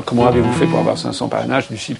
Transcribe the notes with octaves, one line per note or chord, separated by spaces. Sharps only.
C3
E2
B2
E3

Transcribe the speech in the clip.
comment avez-vous fait pour avoir 500 parrainages du site?